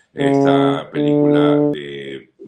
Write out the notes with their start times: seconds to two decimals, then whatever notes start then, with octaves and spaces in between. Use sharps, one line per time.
0.20 C#3
0.96 D3